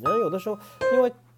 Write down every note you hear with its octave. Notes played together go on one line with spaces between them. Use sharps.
D#6
C5